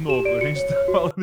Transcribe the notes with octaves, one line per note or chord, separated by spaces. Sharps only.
G4 E7
D5 D7
F#4 C#7
C#5
C#5
F#4